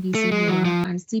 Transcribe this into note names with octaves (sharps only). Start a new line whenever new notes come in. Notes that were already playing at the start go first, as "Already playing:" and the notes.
A3
G#3
F#3
F3